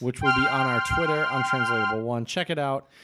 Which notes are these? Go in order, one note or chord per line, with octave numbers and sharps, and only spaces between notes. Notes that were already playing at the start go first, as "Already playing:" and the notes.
G5 C6 F6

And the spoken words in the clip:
Which will be on our Twitter, Untranslatable One. Check it out.